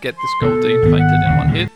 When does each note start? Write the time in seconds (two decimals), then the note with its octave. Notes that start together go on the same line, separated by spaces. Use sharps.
0.18 C6
0.42 B2 A4
0.83 G#1 B3
0.99 F#5
1.25 D#1 D2 C#3
1.48 A2 F3 G#3